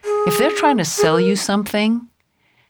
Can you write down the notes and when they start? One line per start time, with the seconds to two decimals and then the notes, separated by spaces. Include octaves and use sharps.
0.05 G#4
0.98 G#4
1.06 A#4